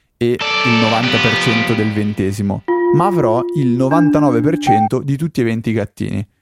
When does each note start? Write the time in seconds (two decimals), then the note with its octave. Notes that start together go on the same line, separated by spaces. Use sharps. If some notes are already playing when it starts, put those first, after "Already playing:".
0.41 F#2 A4 D5
1.04 F3 B3 G4
2.68 F4
3.91 D4
4.67 G5